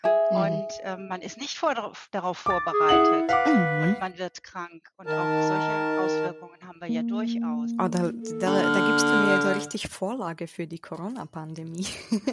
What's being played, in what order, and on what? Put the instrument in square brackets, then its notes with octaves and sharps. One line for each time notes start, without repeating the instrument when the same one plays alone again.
[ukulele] G#4 E5
[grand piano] D6 A6
[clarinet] G#4
[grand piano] E4 F#5 F#7
[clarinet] B4 [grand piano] F5 F#5 D6
[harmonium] D#3 A#4 A5
[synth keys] A#3
[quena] A4
[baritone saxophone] D3
[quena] F6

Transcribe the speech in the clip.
Mhm. Und ähm, man ist nicht vor, darauf vorbereitet mhm. und man wird krank. Und auch solche Auswirkungen haben wir ja durchaus. Oh, da, da, da gibst du mir so richtig Vorlage für die Corona-Pandemie.